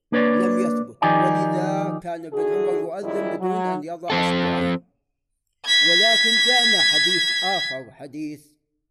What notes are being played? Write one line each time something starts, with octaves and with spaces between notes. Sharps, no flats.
A#3 D4 B4 C#5 D5
D#3 F3 D#4 G4 D5 G#5
D3 E3 F#4 G#4
F#2 D#3 G3 G#3 E4 F4
F#3
F3 C4 A4
G#6 B6